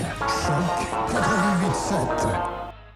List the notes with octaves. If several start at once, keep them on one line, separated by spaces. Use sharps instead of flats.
A2 C#4
F3
F3
A2
F3 D4
C#4
D4
C#3
E2
E2
A#2 D#4
F3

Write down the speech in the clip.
Choc 88.7.